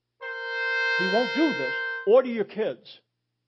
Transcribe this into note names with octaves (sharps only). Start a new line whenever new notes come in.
A#4 C5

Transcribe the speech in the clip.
He won't do this or to your kids.